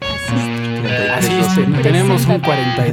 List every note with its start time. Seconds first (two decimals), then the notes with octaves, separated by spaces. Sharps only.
0.02 C#5
0.28 A#2
0.86 B4 D#5
1.20 F#3
1.73 C3
2.44 F4 G5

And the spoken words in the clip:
Asiste. 33 Asiste, 12. no, tenemos un Preséntate.